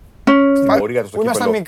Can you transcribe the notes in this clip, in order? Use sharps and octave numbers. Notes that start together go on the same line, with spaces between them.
C#4